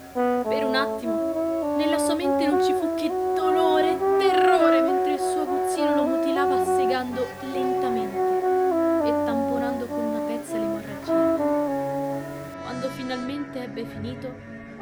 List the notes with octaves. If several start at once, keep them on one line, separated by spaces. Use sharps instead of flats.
B3
A3
E4
E4
D4
C#4
F#4
E4
F#4
F#4
G4
F#4
E4
F#4
F#4
F#4
D4
E4
F#4
F#4
F#4
F#4
F#4
E4
D4
C#4
D4
E4
E4
D4
C#4